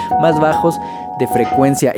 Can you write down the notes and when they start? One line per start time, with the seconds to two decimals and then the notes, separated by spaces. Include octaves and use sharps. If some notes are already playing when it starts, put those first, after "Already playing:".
Already playing: A#5
0.11 F#5
0.32 A#5
0.52 G#5
1.31 F#5
1.52 F#5